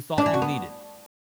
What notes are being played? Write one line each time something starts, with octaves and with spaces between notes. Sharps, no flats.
D4
E3
F#4
B3